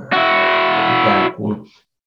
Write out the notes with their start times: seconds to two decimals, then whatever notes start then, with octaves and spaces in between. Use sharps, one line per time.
0.13 E4 F#4